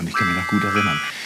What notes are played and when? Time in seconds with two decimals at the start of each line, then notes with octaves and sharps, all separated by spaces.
0.14 D6 E6 G6 G#6 B6 C7
0.75 D#6 E6 F#6 D7 D#7 F#7